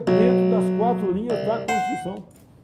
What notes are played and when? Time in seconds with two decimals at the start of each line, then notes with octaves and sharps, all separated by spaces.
0.07 B1 F#3
1.30 C2
1.68 C5 F#5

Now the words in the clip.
dentro das quatro linhas da Constituição.